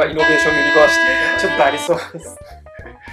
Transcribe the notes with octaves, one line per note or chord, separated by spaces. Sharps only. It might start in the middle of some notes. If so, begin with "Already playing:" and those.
E4
D4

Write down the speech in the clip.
阪イノベーション University みたいなちょっとありそうです。